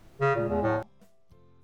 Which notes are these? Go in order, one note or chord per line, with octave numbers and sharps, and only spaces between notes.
C#3
A#2
E2
A2